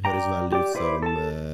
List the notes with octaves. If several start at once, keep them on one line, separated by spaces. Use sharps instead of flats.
D5 G5 A#5
G4 D5
E4 B4 C5 D5
A4 A5